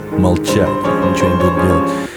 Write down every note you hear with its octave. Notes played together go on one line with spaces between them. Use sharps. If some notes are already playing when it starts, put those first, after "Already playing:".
Already playing: G#2 D#3 G#3
D#3 G#3
G2 C5
C5
F3 G#3 C#4 C#5
C5
G2 C5
C#5
C5
F3 G#3 C#4
C#5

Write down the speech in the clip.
молчать, ничего не буду делать.